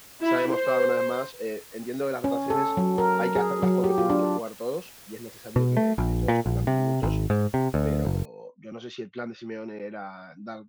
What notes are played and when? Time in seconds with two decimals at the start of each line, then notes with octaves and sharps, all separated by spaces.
0.20 E4
0.52 C5
2.24 C#4
2.50 A4
2.77 F#3
2.98 A#4
3.36 G#4
3.62 F#3
3.84 G4
3.98 F4
4.10 D4
5.56 B2
5.77 A3
5.98 A#1
6.28 A#2
6.46 A#1
6.67 C3
7.03 G#1
7.30 G#2
7.54 C3
7.74 D2
8.05 F#1